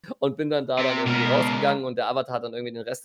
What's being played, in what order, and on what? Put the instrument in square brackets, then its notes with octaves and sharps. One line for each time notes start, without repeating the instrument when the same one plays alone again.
[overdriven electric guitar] C3 C4
[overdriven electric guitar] C#2 A#4 [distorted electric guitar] B2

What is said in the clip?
und bin dann da dann irgendwie rausgegangen und der Avatar hat dann irgendwie den Rest